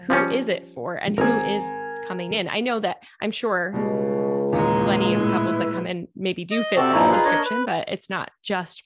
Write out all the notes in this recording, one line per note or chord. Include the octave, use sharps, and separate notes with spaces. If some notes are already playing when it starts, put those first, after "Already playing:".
F3 G3 C#4
G#1 A#4 G#5
C#2 B2 G3 G#3
E2 A#2 D#3 G#3 F5 A#5
A2 E4 B4
D#5
C3 C4 F#4 A4 D5 A5
G2 A#2 E3 F3 D#4 E4
D#4 F4 G#4 B4
D4 A#4 C#5 D#5
B4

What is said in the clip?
who is it for and who is coming in? I know that I'm sure plenty of couples that come in maybe do fit that description, but it's not just